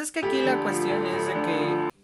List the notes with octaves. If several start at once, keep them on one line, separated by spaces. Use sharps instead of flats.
D2 G4
D3
F3
D2
D2
D3
F3